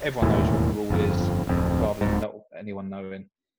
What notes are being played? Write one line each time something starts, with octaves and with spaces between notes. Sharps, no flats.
E1 D#2 A2 E3
G1 F2
D1 F2
D1 G#2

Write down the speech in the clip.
Everyone knows what the rule is, rather than not anyone knowing.